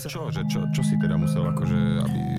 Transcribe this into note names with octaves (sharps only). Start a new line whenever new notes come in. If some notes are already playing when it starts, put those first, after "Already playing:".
Already playing: C3
D#3
G#3
D#3
G#3
D#3
C3
C3
G#3
G#3
F#3